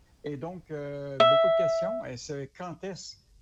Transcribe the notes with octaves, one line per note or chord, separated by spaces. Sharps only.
E5